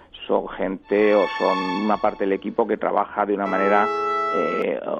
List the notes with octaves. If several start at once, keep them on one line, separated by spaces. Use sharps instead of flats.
A5 C#6
A2 G#4 E5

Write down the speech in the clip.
son gente o son una parte del equipo que trabaja de una manera eh,